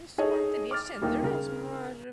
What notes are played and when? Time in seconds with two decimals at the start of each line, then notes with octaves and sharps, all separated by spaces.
0.18 D#4 G#4 A4 C#5 D#5
0.71 D6 F6 A6
1.02 D#1 A#3 D#4 G5
1.23 C#3 A#4